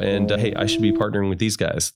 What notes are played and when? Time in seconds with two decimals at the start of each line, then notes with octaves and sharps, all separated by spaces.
0.11 G#2
0.60 E4